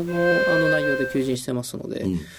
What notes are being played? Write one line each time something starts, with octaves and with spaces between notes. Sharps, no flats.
C5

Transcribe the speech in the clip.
あの、あの内容で求人してますので、うん、ま